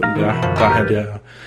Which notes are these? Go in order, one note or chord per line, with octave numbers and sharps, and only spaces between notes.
D#4 F5 A#5
D#3 E3 A#3 C4 E4
B2 E3 F#4 A5 B5
A#1 F#2 D3 F3
D#3 A3 A#4
G4 B4 F6 G6 A6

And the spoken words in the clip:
und der, daher der